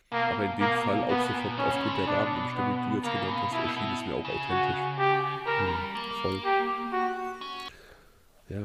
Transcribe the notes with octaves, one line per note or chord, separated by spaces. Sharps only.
B2 A#3
B2 A#3
B2 B3
A#2
B2 C#4
C#3
D3
C#3
B2 D4
B3
C#3 A#3
B2
B2 E4
B2
C#3
F#4
G4
C#3 A#4
G3
A#3
G4
F#4
C#4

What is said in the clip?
aber in dem Fall auch sofort aufgrund der Rahmenumstände, die du jetzt genannt hast, erschien es mir auch authentisch. Hm. Voll. Ja.